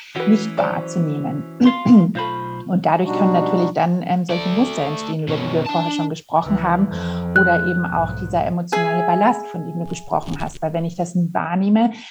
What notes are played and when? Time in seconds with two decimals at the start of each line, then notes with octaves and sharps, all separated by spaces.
0.16 E3 C#4 F#4 B4
0.57 F#3 C5 D5
1.66 F5 C6
2.15 B1 A3 F4 C5 B5
3.05 B2 G3 D4 D#4 F#4
4.30 A3 D5
5.28 B2 C#4
5.67 D4 A5
6.42 C#2 E3
6.89 F2
7.36 F#6
7.88 B1 G#2
8.72 G#4 E5 G#5